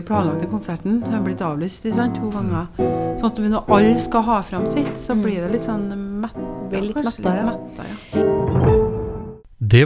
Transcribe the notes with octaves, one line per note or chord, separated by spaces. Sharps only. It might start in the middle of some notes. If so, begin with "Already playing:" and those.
G2 E3 B3 D#4
A2 F#3 C4
A2 F#3 C4
A2 E3 B3 F#4
A2 E3 B3 F#4
C3 E3 A3
C3 E3 A3
C3 F#3 B3 D#4
C3 F#3 B3 D#4
C3 D#3 A3 D#4 G4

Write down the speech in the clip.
planlagt den konserten. Den har blitt avlyst sant, to ganger. Sånn at når alle skal ha fram sitt, så Mm. blir det litt sånn mett, Blir litt kanskje metta, ja. metta, ja. Det